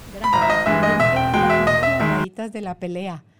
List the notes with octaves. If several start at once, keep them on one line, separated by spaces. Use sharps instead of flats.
B5
G#1 A#5
E5
D#5
G2 E3 G#3 E5
D#5
E1 E5
G5
E2 B2 G#3 G5
E5
E1 D#5
E5
D#3 G#3 E5